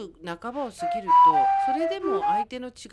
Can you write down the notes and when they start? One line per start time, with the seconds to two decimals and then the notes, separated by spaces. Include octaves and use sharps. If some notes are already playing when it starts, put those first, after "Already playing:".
0.80 F5
1.07 B5
1.33 G5
1.78 E5
2.01 G4
2.21 G#5